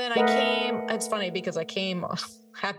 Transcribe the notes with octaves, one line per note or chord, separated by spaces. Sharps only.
A3 A#4 B4 D#5 F#5